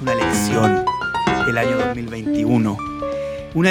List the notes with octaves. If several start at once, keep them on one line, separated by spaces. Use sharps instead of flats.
C5
E2
G#2
D3
F#4
B5
F6
A#5
C2
F6
C4
B3
D4
D6
C#5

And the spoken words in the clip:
una elección el año 2021. Una